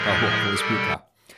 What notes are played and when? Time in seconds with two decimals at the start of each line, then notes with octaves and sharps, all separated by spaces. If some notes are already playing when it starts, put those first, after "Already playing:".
Already playing: A2 F3 G#3 G#4 A#4
0.53 B2 G3 G4 A4